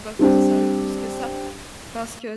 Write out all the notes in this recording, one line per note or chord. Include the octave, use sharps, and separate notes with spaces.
G3 C4 D4 G4